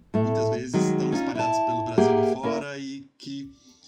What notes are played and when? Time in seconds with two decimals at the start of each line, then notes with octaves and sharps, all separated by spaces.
0.14 A2 A3
0.73 D#3 F#3 G#3
1.12 C#4 D#4 F4
1.35 E4 A5
1.98 A#3 G4 G#4 A#4 E5 F#5
2.43 A#3 C#4 E4 A#4